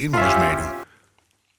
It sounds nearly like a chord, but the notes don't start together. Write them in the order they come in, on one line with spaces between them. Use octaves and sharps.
F4 E5 C#4 G4